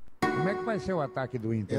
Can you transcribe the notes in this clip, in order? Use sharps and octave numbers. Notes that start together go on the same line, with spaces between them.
F#4